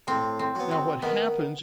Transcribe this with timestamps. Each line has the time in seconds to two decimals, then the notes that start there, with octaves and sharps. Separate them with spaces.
0.07 A2 C4
0.39 C4
0.55 F#3 B3
0.71 C4
1.02 D#3 B3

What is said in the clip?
Now, what happens